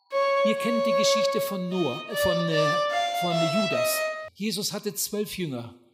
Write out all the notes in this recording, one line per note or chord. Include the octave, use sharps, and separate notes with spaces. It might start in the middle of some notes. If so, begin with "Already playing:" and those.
C#5
C#5
D#5
D5
D5
F5
E5
D#5